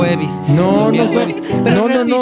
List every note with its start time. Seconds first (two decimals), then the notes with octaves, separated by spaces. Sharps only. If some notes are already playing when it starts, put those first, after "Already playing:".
Already playing: F#2 D3 F#4
0.48 E4
0.66 C#4
0.82 D4
0.99 E4
1.50 B2 G3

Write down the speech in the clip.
huevis. No, Son bien no, huevis. No, no, no.